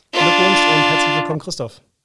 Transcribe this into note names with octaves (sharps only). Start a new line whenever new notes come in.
D4 F4